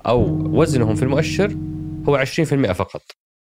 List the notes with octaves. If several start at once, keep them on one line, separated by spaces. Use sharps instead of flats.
F#1 F#2 D#3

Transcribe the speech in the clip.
أو وزنهم في المؤشر هو 20% فقط.